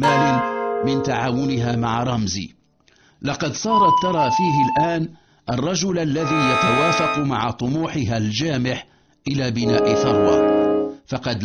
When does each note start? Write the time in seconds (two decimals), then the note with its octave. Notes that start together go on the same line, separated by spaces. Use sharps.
0.03 A#3 G#4 C5
3.69 B5
4.16 A5
6.20 C4 C#4 D#4 A4 E5 D#6
9.63 D#2 G#2 C#4 D#4 G#4